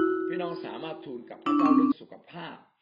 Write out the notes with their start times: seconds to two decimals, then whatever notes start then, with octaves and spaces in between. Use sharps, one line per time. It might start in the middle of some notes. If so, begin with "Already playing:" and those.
Already playing: E4 F#4
1.46 D4 E4
1.59 C#4
1.66 C4 D4